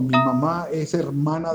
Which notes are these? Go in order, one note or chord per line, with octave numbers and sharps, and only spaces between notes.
E5 A#5 D#6